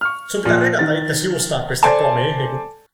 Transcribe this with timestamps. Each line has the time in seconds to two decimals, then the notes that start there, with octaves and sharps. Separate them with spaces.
0.01 C#6 F6
0.45 A#2 F3
0.79 D#3 A6
1.83 A4 C5 D5 G#5 A5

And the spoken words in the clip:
sun pitää regata itse youstar.comiin, niin kuin